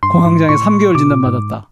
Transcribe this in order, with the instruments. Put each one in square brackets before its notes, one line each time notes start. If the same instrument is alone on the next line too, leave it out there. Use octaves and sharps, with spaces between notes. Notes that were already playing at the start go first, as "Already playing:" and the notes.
[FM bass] G2 [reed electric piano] C6
[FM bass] G#2
[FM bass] A2 [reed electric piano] C#6
[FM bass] B2 [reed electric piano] D6
[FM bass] A#2
G#2